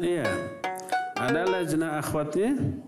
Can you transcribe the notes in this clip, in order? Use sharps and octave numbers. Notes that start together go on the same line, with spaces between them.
C#5
F#3
F#5
G4
A#3
A#4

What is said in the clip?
Iya. Ada lajnah akhwatnya?